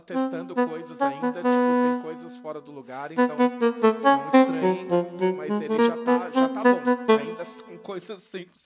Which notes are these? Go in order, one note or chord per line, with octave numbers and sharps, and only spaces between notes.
C4
B3
C#4
B3
B3
B3
B3
A#3
A3
C#4
C4
F#3
F3
F#3
G#3
A3
A#3
B3
C4
B3
B3
A3